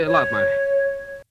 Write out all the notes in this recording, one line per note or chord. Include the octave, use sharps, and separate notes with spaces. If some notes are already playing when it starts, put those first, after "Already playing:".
C#5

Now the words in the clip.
eh, laat maar.